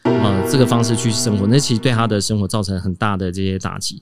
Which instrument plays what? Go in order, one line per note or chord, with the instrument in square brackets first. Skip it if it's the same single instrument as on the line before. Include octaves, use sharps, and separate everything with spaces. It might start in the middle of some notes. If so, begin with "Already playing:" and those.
[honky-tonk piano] B2 E4 G4 A#4